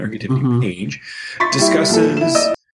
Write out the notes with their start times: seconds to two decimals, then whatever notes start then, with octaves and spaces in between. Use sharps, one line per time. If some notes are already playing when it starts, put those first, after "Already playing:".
1.40 C6 C#6 A6 B6
1.59 G3 E4
1.89 A#1 A4
2.17 E4 E7
2.35 D5 D#5 E6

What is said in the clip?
ergativity Mhm. page, discusses